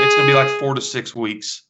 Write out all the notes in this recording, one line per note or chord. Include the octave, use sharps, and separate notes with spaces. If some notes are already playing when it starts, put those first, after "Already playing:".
Already playing: G#4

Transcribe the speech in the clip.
It's going to be like four to six weeks.